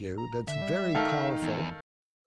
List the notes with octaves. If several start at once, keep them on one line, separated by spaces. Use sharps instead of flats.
A#5
D3 E5
G3
D#3 D#4 A4 F5
E2